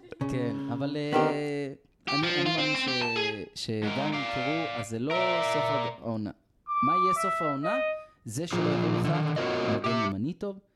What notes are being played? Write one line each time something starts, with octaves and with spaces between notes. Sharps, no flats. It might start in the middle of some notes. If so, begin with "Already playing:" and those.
C#3
D#3 B3 C4 G4
G4
F3
F4
C4
C4
G4
A5
G#4
G#2 A#4
D5 F5
A#4 D5 E5
D6
E5
D#5
A#2 F3 F4 G#4
D3 D#3
B3 F4 F#4 A#4 C#5 D#5
G4 E5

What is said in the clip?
כן, אבל אה, אני, אני מאמין ש, שגם אם ימכרו, אז זה לא סוף העונה. מה יהיה סוף העונה? זה שלא יביאו לך מגן ימני טוב,